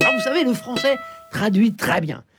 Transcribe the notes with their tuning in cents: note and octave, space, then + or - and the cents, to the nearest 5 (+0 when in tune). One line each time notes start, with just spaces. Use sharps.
E5 -45
E5 +0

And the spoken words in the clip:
Alors vous savez, le français traduit très bien.